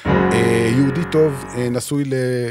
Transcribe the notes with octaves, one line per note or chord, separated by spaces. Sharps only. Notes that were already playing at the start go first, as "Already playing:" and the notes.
F#1 F#2 G#3 F#4 C5 B5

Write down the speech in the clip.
אה, יהודי טוב, אה, נשוי